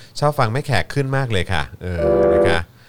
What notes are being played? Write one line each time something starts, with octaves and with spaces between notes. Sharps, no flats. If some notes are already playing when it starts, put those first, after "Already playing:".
E2 G3 F4 B4 D5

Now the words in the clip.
ชอบฟังแม่แขกขึ้นมากเลยค่ะ เออนะคะ